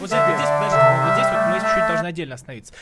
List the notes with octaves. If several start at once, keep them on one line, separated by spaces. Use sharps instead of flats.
D3 E5
D5
C3 E5
G3 E5
A3
A3 E5